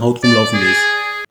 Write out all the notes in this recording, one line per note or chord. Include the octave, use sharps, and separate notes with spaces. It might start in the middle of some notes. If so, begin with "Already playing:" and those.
D5
G#4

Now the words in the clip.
Haut rumlaufen wie ich.